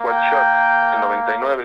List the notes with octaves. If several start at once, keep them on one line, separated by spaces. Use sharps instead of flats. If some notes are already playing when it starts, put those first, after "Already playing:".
Already playing: A#3
G5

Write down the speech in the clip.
White Shot, el 99,